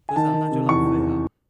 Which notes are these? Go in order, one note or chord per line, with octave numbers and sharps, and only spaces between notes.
G#5
D#3 A5
D#3
C3
E2 C#6
E2